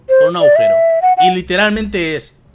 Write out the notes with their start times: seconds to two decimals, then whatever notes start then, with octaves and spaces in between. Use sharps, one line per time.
0.09 C5
0.41 D5
0.56 E5
1.02 F#5
1.17 F#5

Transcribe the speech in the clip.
con un agujero y literalmente es,